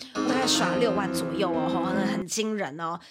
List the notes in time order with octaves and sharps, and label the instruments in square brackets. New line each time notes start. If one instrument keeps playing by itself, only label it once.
[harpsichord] G#2 G#3 [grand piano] C4
[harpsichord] D3 D4
[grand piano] C4
[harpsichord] D#3 D#4
[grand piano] E3 [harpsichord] F3 F4
[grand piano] C4
E3
E3
E3
C4
E3
G#3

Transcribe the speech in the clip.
我大概刷六万左右哦，很很惊人哦。